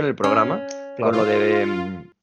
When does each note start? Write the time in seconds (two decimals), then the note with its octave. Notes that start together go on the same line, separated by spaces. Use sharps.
0.24 C#4
1.12 F4